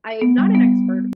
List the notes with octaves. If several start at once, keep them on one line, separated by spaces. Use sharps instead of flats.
B3
G3
B3